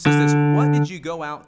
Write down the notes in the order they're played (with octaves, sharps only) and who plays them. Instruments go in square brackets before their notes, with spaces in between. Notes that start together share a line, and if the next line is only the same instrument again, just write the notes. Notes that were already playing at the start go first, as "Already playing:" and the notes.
[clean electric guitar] D3